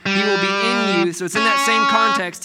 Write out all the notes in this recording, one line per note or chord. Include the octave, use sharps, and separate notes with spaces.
G3
C#4